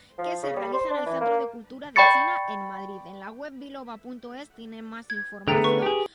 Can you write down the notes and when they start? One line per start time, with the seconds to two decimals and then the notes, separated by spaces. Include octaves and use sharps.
0.18 F3
0.43 C#3
0.56 G3
0.73 C5
0.90 D4
1.06 E3
1.21 A#3
1.96 D5 G5 B5 C#6 A6 C#7
5.10 G#6
5.48 D3 A3 B3 G#4 G5 A#5
5.64 B4 C#6
5.82 G4 G#4